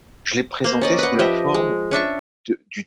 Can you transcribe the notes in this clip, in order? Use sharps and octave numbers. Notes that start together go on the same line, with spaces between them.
A#3 C5
C#4 D5 D#5
B4 F#5
F3 G4 D#5 E5
G#3
C#4 D4 E5 C#6